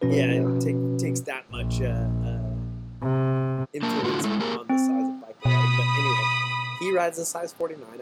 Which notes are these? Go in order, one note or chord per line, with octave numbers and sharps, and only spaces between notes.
B2 F3 C#4 F#4 B4
A#1
C3
A#3 D4 A#4 A5
A2 D3 F4 F#4
G#3 A3 E4
A#3 G4 G#4 A#4
C4
B2 B5 D#6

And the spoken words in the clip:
but, yeah, you know. it take, takes that much uh, uh, influence on, on the size of bike they're riding. But anyway, he rides a size 49.